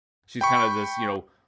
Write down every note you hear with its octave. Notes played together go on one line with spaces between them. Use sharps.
G5 B5 C#6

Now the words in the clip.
She's kind of this you know